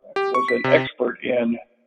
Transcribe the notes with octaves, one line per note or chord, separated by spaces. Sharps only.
G4
C#6
B6
C3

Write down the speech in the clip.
was an expert in